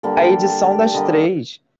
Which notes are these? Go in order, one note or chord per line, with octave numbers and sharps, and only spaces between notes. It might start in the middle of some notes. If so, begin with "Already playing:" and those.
D3 G3 A#3 A4
G4
A4
D5
D3 G3 A#3 D#5